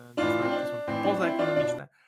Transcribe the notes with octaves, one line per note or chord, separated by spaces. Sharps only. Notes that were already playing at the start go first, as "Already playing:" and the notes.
A2 E3 D4 F4
C4
D4
A2 E3 C4
D4
C4 E4
D4 F4
B2 D4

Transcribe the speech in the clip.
decydować przesłanki pozaekonomiczne,